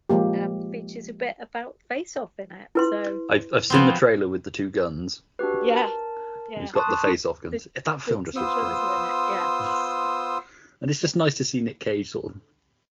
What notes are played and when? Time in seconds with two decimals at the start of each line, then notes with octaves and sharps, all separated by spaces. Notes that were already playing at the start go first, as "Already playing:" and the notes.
0.09 F3 G#3 A#3 G4
2.75 E4 B4 C6
3.70 F3 B3 C4
5.39 D4 F#4 G4 B4
5.70 A#4 A5
6.75 A5 C6 C#6 D#6 F#6
8.36 B3 F4 C5 D#6 E6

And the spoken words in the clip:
um, features a bit about Face Off in it. So I've I've seen the trailer with the two guns. yeah, yeah. He's got the two- face off guns. the- that film just looks great. Yeah. And it's just nice to see Nick Cage sort of